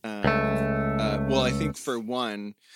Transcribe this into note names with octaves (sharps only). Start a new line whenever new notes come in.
C#2 A3